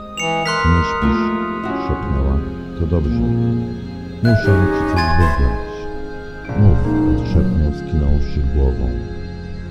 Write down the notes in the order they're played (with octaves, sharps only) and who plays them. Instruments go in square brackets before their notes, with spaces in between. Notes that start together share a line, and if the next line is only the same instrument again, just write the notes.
[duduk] E3 [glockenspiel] C#7 F7
[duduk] A#4 [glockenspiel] C6 F#6 B6
[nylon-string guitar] A3 A#3 F4
[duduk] C#4 [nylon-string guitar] E4 F#4
[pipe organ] A#2
[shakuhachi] E5 [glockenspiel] F#6
[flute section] C#4 D#4 [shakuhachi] G4
[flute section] E5 [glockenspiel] G#5 G#6 A6 [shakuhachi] C6
[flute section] B4 E5 [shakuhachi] C6
[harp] A#1 D7
[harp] A#3 [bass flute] D#4
[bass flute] F#3